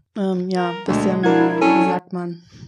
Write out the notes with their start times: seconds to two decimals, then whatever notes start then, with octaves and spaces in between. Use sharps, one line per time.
0.56 A#4
0.88 D2 B2 D3 G#3
1.23 F3 D4 E4 F#4 A#4 G#6
1.61 F#3 C#4 D4 A4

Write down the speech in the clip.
ähm, ja, bisschen, wie sagt man,